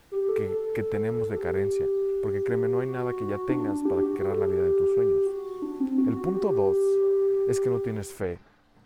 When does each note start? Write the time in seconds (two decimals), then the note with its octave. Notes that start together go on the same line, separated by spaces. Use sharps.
0.12 G4
0.29 A4
0.46 A4
1.36 G4
2.78 F#4
3.49 D4
3.66 D4
3.85 G4
4.03 F#4
4.21 G4
4.30 A4
4.41 G4
4.92 G4
5.26 F#4
5.62 D4
5.80 C4
5.98 F#4
6.16 F#4
6.34 G4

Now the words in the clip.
que, tenemos de carencia. Porque créeme, no hay nada que ya tengas para crear la vida de tus sueños. El punto dos es que no tienes fe.